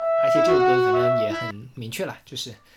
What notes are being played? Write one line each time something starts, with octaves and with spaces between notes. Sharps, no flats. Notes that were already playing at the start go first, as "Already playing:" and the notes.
Already playing: E5
E4
F#4
F#5
E5
E4